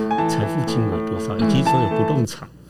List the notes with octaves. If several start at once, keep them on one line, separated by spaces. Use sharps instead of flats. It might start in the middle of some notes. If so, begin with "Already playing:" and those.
Already playing: A2
G#5
E3 A5
E3
A2
A2
A2
E3
E3 A5
A3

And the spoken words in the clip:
财富金额多少，以及所有不动产。